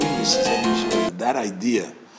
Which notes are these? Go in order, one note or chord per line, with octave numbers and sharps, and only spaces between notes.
E3 G#3 C#4 A#4 F5
B3 E4 C5
B3 G#4 D#5 A5
A3 F4
E4 F4 A4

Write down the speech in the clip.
idea